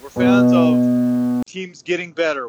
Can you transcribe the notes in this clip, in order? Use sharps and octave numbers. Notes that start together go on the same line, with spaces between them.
B2 B3